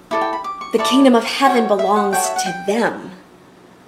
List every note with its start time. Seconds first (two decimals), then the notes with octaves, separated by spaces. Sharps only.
0.11 E4 A4 D5 D6
0.21 G5
0.33 B5
0.44 D6
0.61 C#6
0.78 E4 A4 D5 C#6
1.46 F#4 C#5 G5
1.79 E5
1.96 F#5
2.13 F#4 A4 C#5 G5
2.24 E5
2.36 F#5
2.46 G5